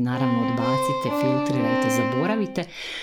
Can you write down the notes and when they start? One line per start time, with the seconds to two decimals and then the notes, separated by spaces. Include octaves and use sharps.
0.14 C4
0.61 C5
1.08 D4
1.54 C4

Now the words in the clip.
naravno odbacite filtrirajte zaboravite